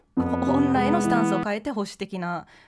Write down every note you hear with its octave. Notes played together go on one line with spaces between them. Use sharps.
F2 B3
C3
G#3 B3
E3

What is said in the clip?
ほ本来のスタンスを変えて保守的な